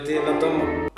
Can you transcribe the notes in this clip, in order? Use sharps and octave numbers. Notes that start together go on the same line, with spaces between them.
D4 F4 G4 G#4 C5 E5
E2 D3 D#4 A4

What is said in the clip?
ty na tom